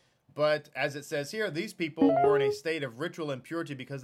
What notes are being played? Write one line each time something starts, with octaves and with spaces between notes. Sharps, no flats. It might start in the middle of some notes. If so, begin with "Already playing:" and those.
C#4
E5
F5
G#4